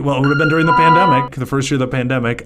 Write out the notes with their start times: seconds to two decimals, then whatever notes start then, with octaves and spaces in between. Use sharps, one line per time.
0.24 F6
0.66 B3 B5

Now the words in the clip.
Well, it would have been during the pandemic, the first year of the pandemic.